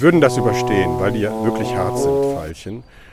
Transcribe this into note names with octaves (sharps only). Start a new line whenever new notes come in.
B2
A2
B2
C#3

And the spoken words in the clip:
würden das überstehen, weil die ja wirklich hart sind, Veilchen.